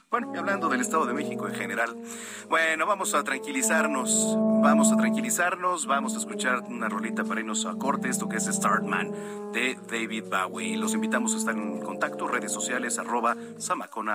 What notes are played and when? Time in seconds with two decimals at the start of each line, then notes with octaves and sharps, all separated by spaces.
0.16 B2 G#3 C#4
0.47 B3
0.79 A#3
2.05 A2 F3 G#3
2.98 G#3
3.30 A3
3.61 A3
3.93 A2 E3 G3 A3
5.81 D3 G3 A3
6.28 G#3
6.75 A3
7.68 A2 E3 G3
8.63 G#3
9.57 A#2 F#3
10.51 A3
11.45 D3 F3 G#3
12.40 A#3
13.33 A2 E3 G#3